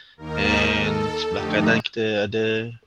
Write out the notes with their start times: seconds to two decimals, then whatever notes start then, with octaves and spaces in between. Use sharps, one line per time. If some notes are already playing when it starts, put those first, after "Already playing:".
0.17 D#2 D#3 A#3 D#4 A#4
0.74 A4
1.29 F2 D3 A3 D#4 G4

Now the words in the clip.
And sebelah kanan kita ada